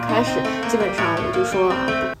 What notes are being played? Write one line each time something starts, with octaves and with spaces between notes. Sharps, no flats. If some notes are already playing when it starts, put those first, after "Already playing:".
Already playing: A#2
D#4
C4
A3
A#3
G3
A2
A2
A#3
G3
C4
A3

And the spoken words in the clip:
开始，基本上我就说啊，不。